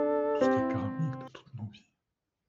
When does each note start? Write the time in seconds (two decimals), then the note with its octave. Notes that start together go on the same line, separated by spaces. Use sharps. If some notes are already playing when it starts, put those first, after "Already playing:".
Already playing: D4 A4
0.41 C4 G4
0.59 E4